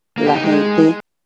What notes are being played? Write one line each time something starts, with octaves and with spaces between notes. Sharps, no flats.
A#3
G4
D#4
G#3